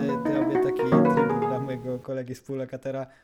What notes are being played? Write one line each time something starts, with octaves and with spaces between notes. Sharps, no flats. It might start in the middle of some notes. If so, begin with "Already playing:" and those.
Already playing: E3 A#3 C#4
B4
D#4
D#4
E4
F#4
A#4
D#3 F#3 A#3 C#4 C#5
B4
A#4
G#4
G#4